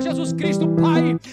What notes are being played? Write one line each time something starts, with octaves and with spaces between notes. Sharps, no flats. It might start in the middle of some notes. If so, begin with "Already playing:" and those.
Already playing: C4
E3
E3
G3
E3
E3
B3